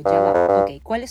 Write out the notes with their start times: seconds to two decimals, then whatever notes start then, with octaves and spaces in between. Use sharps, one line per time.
0.05 G2
0.34 F2
0.48 G2